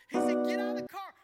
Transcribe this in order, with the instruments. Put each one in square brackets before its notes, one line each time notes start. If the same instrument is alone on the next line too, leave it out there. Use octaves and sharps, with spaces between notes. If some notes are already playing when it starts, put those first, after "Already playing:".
[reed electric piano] B3 D#4 F#4 B4 D5 F#5